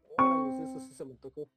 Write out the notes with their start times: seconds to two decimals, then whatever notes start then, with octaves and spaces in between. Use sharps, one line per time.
0.18 C4 C#6